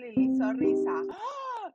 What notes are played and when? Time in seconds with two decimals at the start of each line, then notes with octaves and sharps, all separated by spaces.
0.17 C4
0.61 D#4 G4